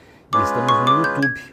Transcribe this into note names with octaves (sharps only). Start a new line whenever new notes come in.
G#3 C#4 F4 G#4 B4 D6
C#6
D6
G6
G#6